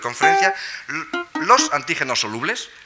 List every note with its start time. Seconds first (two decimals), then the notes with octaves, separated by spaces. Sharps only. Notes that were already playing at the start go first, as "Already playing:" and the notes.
0.22 G4
1.13 F4
1.35 D#4
1.58 D#4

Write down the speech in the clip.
conferencia, los antígenos solubles.